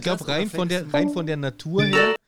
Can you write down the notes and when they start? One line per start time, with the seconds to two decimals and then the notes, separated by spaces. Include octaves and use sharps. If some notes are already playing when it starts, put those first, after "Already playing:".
0.94 D4
1.78 D3 A6 D7
1.93 F#4 A4 D5 A#5 E6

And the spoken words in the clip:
glaube, rein von, der, rein von der Natur her